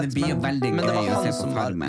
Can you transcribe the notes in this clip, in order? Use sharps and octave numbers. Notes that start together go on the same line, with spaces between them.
F2 E3 F3
G4
C5 D#5 D6
B3 E5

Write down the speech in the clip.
Men det blir jo veldig men det var å se på som var- Farmen.